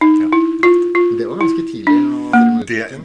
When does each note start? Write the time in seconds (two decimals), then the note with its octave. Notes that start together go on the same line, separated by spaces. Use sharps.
0.01 D#4
0.33 E4
0.63 F4
0.95 F4
1.41 E4
1.87 D4
2.33 A#3